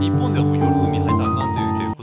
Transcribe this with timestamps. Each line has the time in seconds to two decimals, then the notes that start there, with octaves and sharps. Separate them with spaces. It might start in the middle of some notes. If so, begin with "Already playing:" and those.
Already playing: G2
0.13 D3
0.37 D3
0.61 F#2 G5
0.84 F#2
1.08 A2 C6
1.25 D#6
1.32 A2
1.40 A#5
1.57 A2 A5